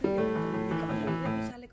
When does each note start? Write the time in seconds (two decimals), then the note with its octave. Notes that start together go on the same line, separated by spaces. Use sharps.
0.04 G3
0.18 A2 A3
0.35 E3
0.53 A2
0.71 E3
0.89 A2
1.07 E3
1.25 A2